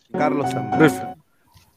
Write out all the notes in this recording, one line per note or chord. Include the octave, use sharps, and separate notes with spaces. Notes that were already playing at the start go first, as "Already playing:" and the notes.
F#3 C4
C3 F#5
F#3 C4 F#5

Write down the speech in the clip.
Carlos Zambrano.